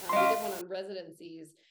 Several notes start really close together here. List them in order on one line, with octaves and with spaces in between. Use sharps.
C6 D#5 F5